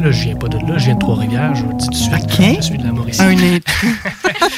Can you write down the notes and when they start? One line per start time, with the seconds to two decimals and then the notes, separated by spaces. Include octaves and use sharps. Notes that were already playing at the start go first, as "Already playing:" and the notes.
Already playing: B1 E3
0.13 B2
0.34 B1
0.48 D#3
0.55 B2
0.62 E3
0.76 B2 G3
0.86 G#3
0.97 E1 G3
1.03 C#4
1.07 B3
1.17 B2 B3
1.28 B3
1.38 B2 B3
1.48 C#4
1.59 E1 B3
1.79 D#2
2.00 G#2 A#3
2.21 G#2 D#3
2.42 E1 E3
2.50 D#3
2.56 E3
2.63 D#2
2.71 G#3
2.79 B3
2.84 G#2 A#3
3.04 A#1
3.18 C#4
3.25 G#1 B3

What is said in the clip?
là, je viens pas de là, je viens de Trois-Rivières, je vous le dis tout de suite, OK. je suis de la Mauricie. Un intrus.